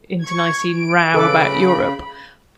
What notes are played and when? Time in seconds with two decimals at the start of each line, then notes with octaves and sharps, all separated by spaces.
0.22 C#6 G#6
0.73 D7
1.14 C#3 A4 B4 B5 D6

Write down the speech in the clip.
internecine row about Europe.